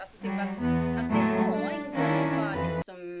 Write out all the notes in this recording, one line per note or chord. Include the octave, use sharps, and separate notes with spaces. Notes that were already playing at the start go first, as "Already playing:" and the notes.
F#3 G3
E2 B3
A2 F#3 G#3 A3
D4
D#3 A#3 C#4 D4 E4
F2 E3 B4